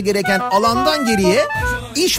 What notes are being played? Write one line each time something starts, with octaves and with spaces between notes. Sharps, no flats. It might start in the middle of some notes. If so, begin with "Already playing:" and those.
F#5
B3
A#5
C5
F#4
E5
G5
D#4
D5
A5
B4